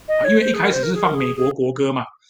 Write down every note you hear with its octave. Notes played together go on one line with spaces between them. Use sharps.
D#5
C#5
C5
G#4
A#4
C5
A#4
G#4
A#4
G#4
G#4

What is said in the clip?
啊，因为一开始是放美国国歌嘛。